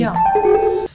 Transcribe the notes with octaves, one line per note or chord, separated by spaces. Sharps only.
A5
G5
G#4
F#4
A4